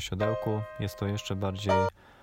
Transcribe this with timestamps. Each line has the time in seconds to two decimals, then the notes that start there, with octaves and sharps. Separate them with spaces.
0.20 C5 D#5
1.69 A#4 D5